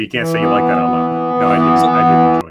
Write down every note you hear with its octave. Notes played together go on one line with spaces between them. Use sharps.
E3
B3
B3
E3
B3
E3
B3
B3
E3